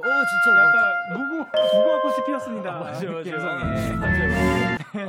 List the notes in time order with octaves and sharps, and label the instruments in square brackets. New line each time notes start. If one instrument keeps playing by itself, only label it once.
[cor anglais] F5
[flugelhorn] C5 [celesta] D#5 G7
[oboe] F5
[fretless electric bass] G1 F2 A2 [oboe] E5
[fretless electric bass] D#1 [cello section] F#2 F#3 [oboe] A5
[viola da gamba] F#2 [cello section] A#3 F5